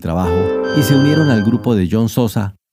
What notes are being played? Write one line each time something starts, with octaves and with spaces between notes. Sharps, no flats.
D#2 G3 C4 A4
G#2 G6